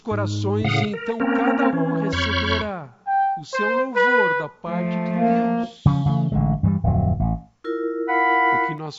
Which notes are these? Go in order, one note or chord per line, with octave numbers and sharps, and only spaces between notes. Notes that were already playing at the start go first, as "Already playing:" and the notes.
G#2
A2 C#3 F5 F#5 D#6
A#4
A#3 C4 C#4 A#4
E3 C#4
F2 C#5 B5 C#6 F6 G6
G5
C5
B4
F3 A3
A#3
C#3 F3 C#4
C#3 E3 F#3 A3
A1 D3 G#3
G2 E3 F#3 G3
D1 F2 F#3
A1
E4 F4 A#4
F5 F#5 B5